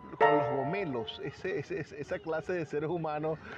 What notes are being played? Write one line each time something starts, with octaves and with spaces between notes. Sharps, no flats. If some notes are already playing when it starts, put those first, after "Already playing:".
A4 D5 F5 A#5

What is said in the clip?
con los gomelos, ese- esa clase de seres humanos